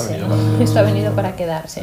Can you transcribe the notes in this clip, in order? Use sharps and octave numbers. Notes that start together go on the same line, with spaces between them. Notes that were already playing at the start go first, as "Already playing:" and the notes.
A2 D#3